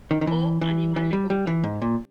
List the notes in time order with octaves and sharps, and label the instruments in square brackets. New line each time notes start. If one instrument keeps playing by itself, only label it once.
[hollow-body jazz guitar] D#3
D#3
E3
E3
E3
G3
G3
E3
G#2
A#2